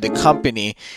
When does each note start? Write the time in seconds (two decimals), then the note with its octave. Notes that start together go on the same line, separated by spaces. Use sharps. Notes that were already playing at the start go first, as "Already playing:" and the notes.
0.02 C#4
0.05 A3
0.08 G#4
0.11 E4
0.14 F4